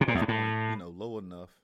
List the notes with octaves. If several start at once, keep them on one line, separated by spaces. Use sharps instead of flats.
C3
A#2
E2
G2
A2